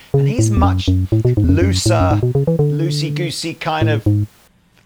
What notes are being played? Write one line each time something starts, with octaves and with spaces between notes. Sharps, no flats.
C#3
A2
E2
F#2
F#2
A2
B2
G#2
E2
F#2
F#2
A2
F#2
G#2
B2
C#3
E3
D3
A2
G#2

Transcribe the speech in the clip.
and he's much looser loosey goosey kind of